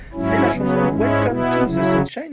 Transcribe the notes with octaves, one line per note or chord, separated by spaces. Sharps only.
G#2 F#3 C#4 E4
C#3 F#3 B3
G#2 G#3 C#4 E4
B2 B3 E4
C#3 F#3 E4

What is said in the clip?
c'est la chanson Welcome to the Sunshine